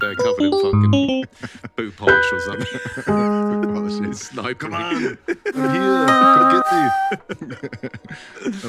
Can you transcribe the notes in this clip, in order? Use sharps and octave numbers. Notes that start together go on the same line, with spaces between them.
F6
B4
D4
G4
G#2
C#4
C4
B4 F#6 G6
G#3
C4
D#5
G5